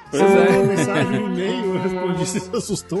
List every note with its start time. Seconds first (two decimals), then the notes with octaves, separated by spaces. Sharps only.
0.19 G3
0.74 B3
1.46 F#3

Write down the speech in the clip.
Pois você é. mandou uma mensagem, um e-mail, eu respondi, você se assustou.